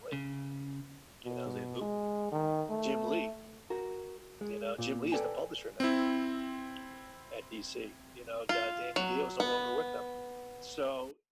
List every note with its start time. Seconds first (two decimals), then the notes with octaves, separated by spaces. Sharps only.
0.12 C#3
1.25 B2
1.81 G#3
2.32 D#3
2.70 A3
3.70 F#4 A#4
4.41 G#3
4.78 A#2
5.12 A4 B4 D5 G5 G#5
5.80 C4 E4
8.49 F4
8.96 F#3
9.40 B3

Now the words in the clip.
Lee. You know, because they have who? Jim Lee. You know, Jim Lee is the publisher now at DC. You know, Dan DiDio is no longer with them. So,